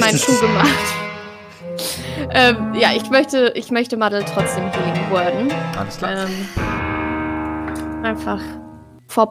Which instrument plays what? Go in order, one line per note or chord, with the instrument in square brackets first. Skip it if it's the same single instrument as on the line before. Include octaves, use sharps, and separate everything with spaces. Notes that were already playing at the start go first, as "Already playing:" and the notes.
[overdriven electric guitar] B4
E2
G#3
[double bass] F3
E2 C3
A3 C#4
[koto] D3 E3 D#5
F3 F#3 A#3 C4 D5 F5
A2 E3 G#3 G4 A#4 A5
D#4 E5 F5
C3 D5 G5 A#5
C#3 E3 E4 D#5 A5 A#5
[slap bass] D#2 G#2